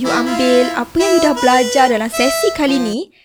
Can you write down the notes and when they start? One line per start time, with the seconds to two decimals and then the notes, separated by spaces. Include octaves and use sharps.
0.05 E3 A#3 E4
0.26 E4 F4
1.00 E4 E5
1.36 B4
2.13 E5
2.68 F3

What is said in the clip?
you ambil apa yang you dah belajar dalam sesi kali ni